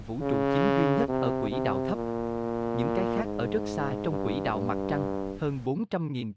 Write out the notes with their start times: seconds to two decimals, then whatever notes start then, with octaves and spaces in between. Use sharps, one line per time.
0.21 C#3
1.08 C3
1.51 C3
1.94 A#2
3.24 G#2
4.10 G2
4.53 G2